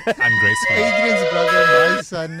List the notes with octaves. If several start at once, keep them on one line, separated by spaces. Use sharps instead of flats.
B5 A#6
C#5 D#5 F5 C7
B4 D#5
E6 G#6